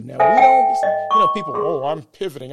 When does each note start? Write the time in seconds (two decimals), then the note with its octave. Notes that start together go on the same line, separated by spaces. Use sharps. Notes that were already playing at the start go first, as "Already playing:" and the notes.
0.19 A4 C5 E5 G#5
0.37 G5
0.83 D#5
1.11 C#6
1.54 G#4 C6